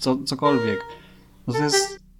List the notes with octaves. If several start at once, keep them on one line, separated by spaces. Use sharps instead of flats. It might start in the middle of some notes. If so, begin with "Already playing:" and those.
A#4
A4
G4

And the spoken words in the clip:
co, cokolwiek, no to jest,